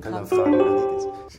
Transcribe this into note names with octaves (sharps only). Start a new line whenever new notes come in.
F#4
C#5
D4
C5
G4